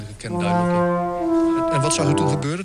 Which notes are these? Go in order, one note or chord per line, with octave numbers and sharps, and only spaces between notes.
F3
E4
G2